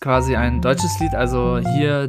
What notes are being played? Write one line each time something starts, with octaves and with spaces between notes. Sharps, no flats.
D2 A#5
D2
F3
G2 A5
A1 G5
A1
F3
A#2 F5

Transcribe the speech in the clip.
quasi ein deutsches Lied, also hier